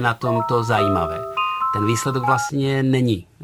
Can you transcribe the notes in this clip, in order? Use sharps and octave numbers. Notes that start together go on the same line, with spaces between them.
E5 C#6
A#5 E6
G4 E5 D#6 E6
C6 D#6 D#7 F7
C6 E6
G#5 F6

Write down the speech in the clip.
na tom to zajímavé. Ten výsledek vlastně není.